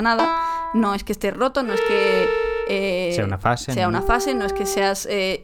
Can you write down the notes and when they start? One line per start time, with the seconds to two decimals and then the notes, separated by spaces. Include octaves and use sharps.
0.19 E4
1.66 A4 A#4
3.95 G4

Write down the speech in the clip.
nada, no es que estés roto, no es que eh, Sea una fase, sea ¿no? una fase, no es que seas eh,